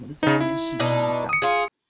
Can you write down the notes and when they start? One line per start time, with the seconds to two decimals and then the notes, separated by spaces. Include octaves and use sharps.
0.23 C#3 D#4
0.41 E4
0.80 B2 D4 D#4
1.29 D#6 C#7
1.42 F4 G#4